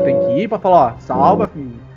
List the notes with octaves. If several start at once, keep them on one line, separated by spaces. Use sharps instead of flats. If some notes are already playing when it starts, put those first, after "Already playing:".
Already playing: G2 F3 C#5
G2 F3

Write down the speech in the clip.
tenho que ir pra falar, ó, salva, filho.